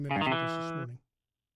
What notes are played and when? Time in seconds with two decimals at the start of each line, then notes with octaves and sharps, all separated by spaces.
0.11 C#3
0.16 G2
0.21 D#3
0.26 C3
0.32 E3